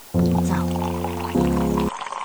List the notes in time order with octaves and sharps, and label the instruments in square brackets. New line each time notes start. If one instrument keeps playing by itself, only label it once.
[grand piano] F2 F3 B3 F4
C#2 C#3 F3 G#3 B3